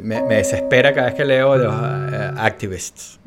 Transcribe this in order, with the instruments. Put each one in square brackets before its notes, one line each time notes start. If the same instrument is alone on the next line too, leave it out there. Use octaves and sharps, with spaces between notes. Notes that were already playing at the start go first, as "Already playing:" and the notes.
[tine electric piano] C4 C#5 D#5 A#5
C#3 F#4 E6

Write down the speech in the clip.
me, desespera cada vez que leo de los uh, activists.